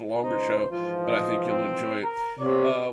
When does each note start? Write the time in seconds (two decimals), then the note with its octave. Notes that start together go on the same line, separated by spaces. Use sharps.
0.23 C#2 D#4 C5
0.71 G#2 E3 F3 F4
1.06 D#5
1.50 C4
2.04 A#4 A#5
2.39 C3 B3 F4 C#5 D5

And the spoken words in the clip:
a longer show, but I think you'll enjoy it. Uh,